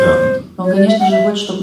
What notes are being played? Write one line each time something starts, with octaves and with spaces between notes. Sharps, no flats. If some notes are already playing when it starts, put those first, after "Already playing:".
Already playing: C5
C#5
D5
E5
F#5
E5